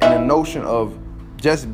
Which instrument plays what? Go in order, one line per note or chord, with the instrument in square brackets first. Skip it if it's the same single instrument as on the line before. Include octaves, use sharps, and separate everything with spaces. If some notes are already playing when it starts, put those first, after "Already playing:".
[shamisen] E3 D#4 E5